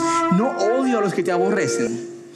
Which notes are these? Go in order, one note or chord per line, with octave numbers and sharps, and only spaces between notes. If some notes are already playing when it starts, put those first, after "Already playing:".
Already playing: E4
F4
G4
A#4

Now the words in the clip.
No odio a los que te aborrecen.